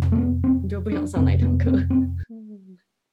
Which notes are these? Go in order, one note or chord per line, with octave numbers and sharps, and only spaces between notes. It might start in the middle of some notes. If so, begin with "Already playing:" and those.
Already playing: F2 C3
A3
B3
C4
D4
F2 C3 C4
B3
C4
C4